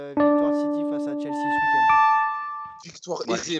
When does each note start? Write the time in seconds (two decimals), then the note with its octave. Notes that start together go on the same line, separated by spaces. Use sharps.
0.17 D4 D5
1.30 A5
1.90 D6